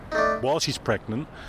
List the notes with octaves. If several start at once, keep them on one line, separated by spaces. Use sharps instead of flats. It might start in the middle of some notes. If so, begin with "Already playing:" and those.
A3 D4 D#4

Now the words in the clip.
while she's pregnant,